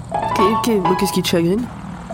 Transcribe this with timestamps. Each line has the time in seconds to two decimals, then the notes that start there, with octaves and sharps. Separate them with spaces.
0.14 G#5
0.22 A5
0.31 B5
0.39 A5 C#6
0.85 G#5 B5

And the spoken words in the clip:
Bah, Qu'est-ce qui te chagrine?